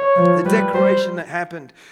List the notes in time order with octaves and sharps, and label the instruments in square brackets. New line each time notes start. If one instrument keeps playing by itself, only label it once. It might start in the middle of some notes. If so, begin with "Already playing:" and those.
Already playing: [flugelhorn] C#5
[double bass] F3
[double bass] G3 [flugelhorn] B4
[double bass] G3 [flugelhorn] C5